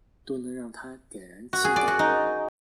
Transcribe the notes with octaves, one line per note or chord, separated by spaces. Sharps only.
F#4
G#4
D5
F#4
D#4